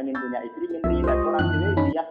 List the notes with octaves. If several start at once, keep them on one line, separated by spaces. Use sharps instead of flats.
B5 E6 G6 A6
C2 F2 D4 F4 E5
G#3 F4 G4 C5 D#5 C#6
F#2 D#3 E3 B3 F4 A5 F#6
C#4 D#4 B5